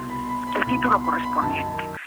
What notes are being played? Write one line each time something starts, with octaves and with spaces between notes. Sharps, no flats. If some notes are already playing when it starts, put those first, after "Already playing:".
Already playing: C2 B2 C6
B5
B5
B5
C2 B2 B5
C6
B5
B5
F#2 D#3 A5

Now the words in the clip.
el título correspondiente.